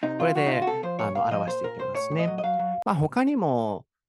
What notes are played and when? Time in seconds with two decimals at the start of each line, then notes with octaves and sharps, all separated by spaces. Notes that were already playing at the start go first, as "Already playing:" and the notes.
0.03 C3 D#4
0.19 F3 F4
0.35 C#2 F#4
0.46 D#4
0.52 C#2 F4
0.62 F#4
0.67 C3 A4
0.83 F3 C5
0.99 A#2 C#5
1.15 A#2 F5
1.31 F3 D#5
1.47 A#2 C5
1.64 A#2 A#4
1.79 C2 C5
1.95 A2 C#5
2.11 A2
2.19 D#5
2.27 F#3
2.38 D#5
2.43 F#3 F5
2.59 F#3